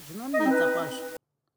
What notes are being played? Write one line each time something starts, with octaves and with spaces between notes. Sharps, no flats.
D#5
D#4
C4
B4